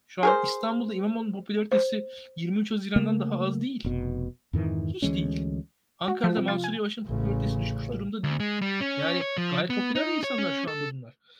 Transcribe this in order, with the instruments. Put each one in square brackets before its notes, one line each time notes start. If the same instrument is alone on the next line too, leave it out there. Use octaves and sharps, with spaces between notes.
[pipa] G#4 A#4 C5
[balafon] C5
[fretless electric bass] C#3 A3 A#3
F1 B2
F2 G#2 D#3 E3
D2 E3 G#3 C#4
[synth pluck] F#4
F3
C3
F4
G#5
[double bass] A1 C#3
[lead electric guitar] D2
G#3
G3
C#4
C#5
F3
B3
D#4
C#5
C#4
A4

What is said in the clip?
Şu an İstanbul'da İmamoğlu'nun popülaritesi 23 Haziran'dan daha az değil. Hiç değil. Ankara'da Mansur Yavaş'ın popülaritesi düşmüş evet. durumda değil. Yani gayet popüler insanlar şu anda bunlar.